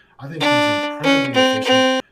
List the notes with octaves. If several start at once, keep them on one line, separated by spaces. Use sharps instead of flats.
D4
C#4
C4
C4